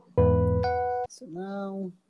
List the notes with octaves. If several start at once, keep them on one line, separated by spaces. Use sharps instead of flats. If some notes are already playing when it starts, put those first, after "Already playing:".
E2 G#2 B4
F#5